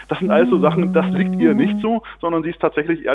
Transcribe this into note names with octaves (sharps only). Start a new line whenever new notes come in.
G#3
B3
F#3
E3
F#3
F#3
B3
G#3
B3
G#3